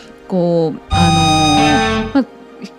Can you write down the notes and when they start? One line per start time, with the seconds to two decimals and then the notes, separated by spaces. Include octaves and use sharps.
0.92 F1 F#2 G5 D#6
1.57 A3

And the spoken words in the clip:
こうあのー、まあ